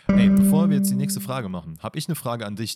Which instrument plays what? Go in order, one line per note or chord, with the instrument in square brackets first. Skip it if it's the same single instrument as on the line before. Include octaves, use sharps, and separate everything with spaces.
[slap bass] G3